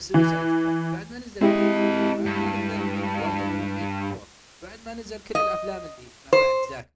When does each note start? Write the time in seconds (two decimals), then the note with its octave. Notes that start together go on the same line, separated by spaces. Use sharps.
0.14 E3
1.42 G#3 C4 E4 G4 D#5
2.26 G2
5.35 D#5
6.33 C5